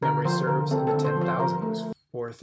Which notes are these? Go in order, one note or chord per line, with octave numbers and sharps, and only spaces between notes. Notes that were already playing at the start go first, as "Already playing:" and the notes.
D3 A#4
F3 C5
D3 A#4
C4 A4
A4
D3
C5
F3
C5
F3 A#4
A3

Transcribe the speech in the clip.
memory serves, in the 10,000. He was fourth